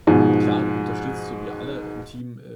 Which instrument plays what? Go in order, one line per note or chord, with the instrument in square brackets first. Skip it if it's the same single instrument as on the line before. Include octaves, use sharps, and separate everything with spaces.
[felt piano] G#2 B2 F3